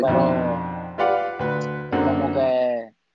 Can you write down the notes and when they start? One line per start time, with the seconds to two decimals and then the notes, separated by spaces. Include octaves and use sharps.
0.08 F2 B2 D#3 D4
0.98 F4 G4 B4 D5 F5 F#5
1.39 D2 B4
1.92 F#2 D3 A#3 C4 F#5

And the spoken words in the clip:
Pero como que